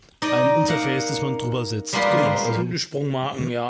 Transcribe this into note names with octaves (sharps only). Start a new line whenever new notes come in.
D#4 D5 D#5
A#3 A#4 F#5
G3 G#3 A#3 B3 F4 G4